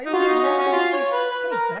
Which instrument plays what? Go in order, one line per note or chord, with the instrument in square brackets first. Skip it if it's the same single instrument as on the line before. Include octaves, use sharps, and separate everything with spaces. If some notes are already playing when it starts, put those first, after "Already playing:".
[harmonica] D#4
[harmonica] F4 [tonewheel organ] F#4
[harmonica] D#4
D#4
C#4
C#4
F4
C#5
B4
B4
A#4